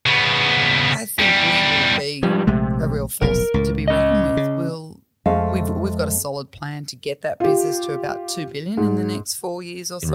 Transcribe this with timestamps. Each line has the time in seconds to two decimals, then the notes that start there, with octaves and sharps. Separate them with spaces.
0.06 C#3 B3
1.19 E2 G3
2.23 G#2 F3 G3
2.47 A#1 C3 G#3 A3
3.22 F1 B1 A#2 A#4
3.54 C#2 A2
3.88 C#4 D#5
4.37 C#3
5.26 F2 G#3 A3 F5
7.40 F4 G4
8.77 G#2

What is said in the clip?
I think we will be a real force to be reckoned with. We'll we've we've got a solid plan to get that business to about two billion in the next four years or In so.